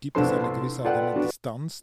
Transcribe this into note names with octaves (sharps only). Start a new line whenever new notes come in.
C2 B3 D4 A4 C5 C6
C6
F4 A4 B4 D5 F#5 G5
B3 D4 F#4